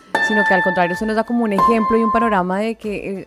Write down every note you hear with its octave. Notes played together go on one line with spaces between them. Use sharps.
A5
C6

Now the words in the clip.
sino que al contrario se nos da como un ejemplo y un panorama de que